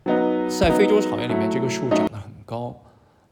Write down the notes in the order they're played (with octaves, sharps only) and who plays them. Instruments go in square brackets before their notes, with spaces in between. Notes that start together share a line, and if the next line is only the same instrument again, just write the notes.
[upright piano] F#3 B3 D#4
F#3 B3 D#4
F#3 A3 E4
F#3 A3 D#4 D#5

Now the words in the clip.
在非洲草原里面，这个树长得很高，